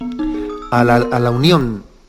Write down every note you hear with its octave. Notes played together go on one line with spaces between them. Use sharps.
B3
D#4
G#4
D#6
E6
B3
A#4
C6
G#6
D6
E3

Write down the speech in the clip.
a la, a la unión,